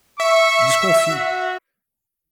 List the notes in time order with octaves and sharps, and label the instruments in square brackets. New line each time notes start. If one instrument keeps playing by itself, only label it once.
[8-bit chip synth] E5 [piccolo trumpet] C#6
[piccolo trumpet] F#4